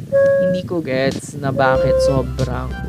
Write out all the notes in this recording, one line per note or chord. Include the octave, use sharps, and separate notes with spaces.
C#5
C#5
C5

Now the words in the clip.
hindi ko gets na bakit sobrang